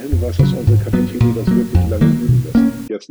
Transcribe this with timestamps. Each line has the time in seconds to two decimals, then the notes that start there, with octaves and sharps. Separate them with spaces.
0.12 F2
0.39 C#3 F#3
0.67 G#2
0.93 F#3 B3
1.20 A#2
1.47 F#3 A#3
1.74 F2
2.01 D#3 F#3 A#3
2.28 B2
2.55 A#3 C#4